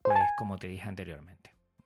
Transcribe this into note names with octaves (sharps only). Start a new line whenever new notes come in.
C5
G#5
A5
G#5